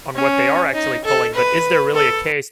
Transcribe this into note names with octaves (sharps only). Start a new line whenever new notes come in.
C#4
D#4
A4
B4
A4